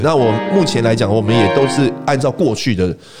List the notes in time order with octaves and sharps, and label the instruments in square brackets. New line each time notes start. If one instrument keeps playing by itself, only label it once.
[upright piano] G3 [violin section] A#3 D#4 G#4
[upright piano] G3
G3
F3
G3
F3
[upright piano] D#3 [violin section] F4 A#4 C#5 G5
[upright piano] C3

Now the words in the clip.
那我目前来讲，我们也都是按照过去的